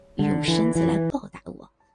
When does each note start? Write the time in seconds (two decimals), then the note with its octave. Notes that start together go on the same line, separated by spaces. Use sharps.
0.19 D3
0.48 E3
0.75 E3